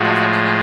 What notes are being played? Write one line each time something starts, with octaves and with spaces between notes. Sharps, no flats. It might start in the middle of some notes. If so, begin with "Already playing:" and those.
Already playing: A2 F3 G#3 F#4